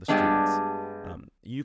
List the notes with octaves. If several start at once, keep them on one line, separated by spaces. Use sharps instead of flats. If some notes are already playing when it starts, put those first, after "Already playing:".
G2 G3 G#3 B3 D4